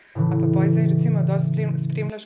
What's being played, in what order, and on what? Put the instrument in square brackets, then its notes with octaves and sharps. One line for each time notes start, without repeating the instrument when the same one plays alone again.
[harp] A2 C#3 E3